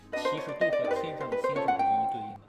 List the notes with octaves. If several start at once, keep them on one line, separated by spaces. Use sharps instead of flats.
D4 F#4 B4 D#5
C5
C#5
D5
D#5
D5
D#4 G4 A#4 B4 D5
C5
C5
B4
C5
C#4 F4 A4 C#5
F#5
G5